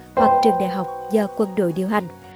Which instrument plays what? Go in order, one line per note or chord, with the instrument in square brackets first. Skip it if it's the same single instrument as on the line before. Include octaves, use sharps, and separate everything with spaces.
[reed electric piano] B4 C5 [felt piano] G5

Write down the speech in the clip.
hoặc trường đại học do quân đội điều hành.